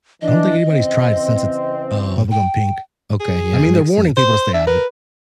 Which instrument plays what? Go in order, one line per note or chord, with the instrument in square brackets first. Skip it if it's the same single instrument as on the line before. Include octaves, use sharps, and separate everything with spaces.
[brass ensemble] E3 D4 [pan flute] D#5
[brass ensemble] C#3 E3 C4
[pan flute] G5
[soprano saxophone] G#4
C5
[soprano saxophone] D4 [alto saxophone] E5
[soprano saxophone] A#4 [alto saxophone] B4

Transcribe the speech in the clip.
I don't think anybody's tried since it's Oh, bubblegum pink. okay. Yeah. I mean, they're warning sense. people to stay out of it.